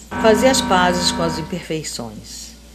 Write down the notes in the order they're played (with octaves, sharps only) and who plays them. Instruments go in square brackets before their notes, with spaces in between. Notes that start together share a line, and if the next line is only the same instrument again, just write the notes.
[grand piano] G1 E2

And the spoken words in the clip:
fazer as pazes com as imperfeições.